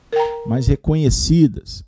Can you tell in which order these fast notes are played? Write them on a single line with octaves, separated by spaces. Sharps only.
A#4 G5 A#5